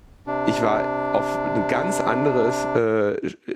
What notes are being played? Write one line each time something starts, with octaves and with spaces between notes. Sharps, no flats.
C3 D4